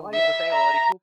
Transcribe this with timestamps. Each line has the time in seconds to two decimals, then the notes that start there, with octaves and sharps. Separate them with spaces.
0.13 E5
0.53 A#5